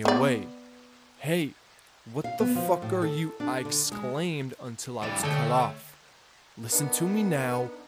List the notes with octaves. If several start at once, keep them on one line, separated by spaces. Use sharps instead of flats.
B3 D5
F5
B3
F3
A2
A4
D4
D3
G#3
G2 E3 D5
D3 A3 C#5 D#5 G5
B3 D4 D#4 A4 A#4
F5